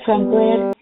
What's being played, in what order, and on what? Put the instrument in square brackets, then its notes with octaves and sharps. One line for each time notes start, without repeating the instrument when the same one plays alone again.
[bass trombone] G3 [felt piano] B3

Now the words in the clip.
So I'm glad